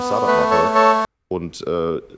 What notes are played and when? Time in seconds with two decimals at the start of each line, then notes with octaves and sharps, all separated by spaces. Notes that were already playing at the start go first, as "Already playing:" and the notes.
Already playing: B3
0.27 A3 B4
0.51 A4 C#5
0.63 A3
0.75 A4 C#5